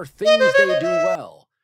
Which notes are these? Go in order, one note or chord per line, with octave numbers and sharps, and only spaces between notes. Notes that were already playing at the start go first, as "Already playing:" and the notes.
D#5
C5
C#5
D#5
E5